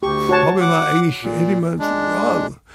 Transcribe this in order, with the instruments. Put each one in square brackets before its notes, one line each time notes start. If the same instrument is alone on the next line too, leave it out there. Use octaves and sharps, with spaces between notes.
[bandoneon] D2 C#6 [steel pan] G4
[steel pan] F#4 C#5 A5
[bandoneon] F#5 D6
A#2
G#3 D4